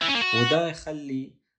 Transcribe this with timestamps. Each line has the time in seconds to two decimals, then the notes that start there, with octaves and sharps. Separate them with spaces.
0.02 E3
0.08 C#4
0.15 A#3
0.21 F#4